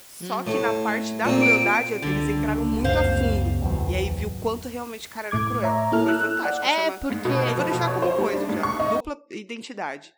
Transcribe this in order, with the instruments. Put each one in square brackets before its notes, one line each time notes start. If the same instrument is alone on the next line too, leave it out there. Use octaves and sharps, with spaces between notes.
[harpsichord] A2
A#2 C4
[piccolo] D7
[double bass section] C#2 G3 A3 [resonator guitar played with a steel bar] D3
[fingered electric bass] F#2 C#3 B3 [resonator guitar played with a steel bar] C5 F5
[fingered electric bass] G#1 E2 F#3
[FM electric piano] A2 A3 D6 G#6
C#5 E5 A#5
A#3 E4 A4 F6
E6 F#6
D5 F#5
[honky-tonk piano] G#2
B2
F3
B2
C#5
C5
G3
D4
G#2
C#6
D#4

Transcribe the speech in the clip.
Só Uhum. que na parte da crueldade, eles entraram muito a fundo. E aí viu quanto realmente o cara era cruel. Foi fantástico. É, chama- porque. Eu vou deixar como coisa já. Dupla identidade.